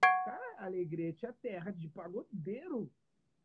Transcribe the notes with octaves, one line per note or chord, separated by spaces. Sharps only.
F#5 C#6 G#6 D7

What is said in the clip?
Cara, Alegrete é terra de pagodeiro.